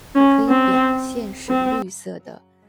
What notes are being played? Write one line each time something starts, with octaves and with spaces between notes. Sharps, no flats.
C#4
C4
C4